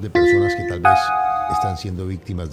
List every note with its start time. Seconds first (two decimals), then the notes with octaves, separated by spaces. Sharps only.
0.15 F4 A6 B6
0.85 F5 F#5 G#5 D#6